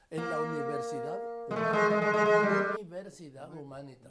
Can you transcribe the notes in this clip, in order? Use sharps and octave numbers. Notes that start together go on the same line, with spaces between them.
A#3
G#3
A3
G#3
G#3
G#3
G#3
G#3
G3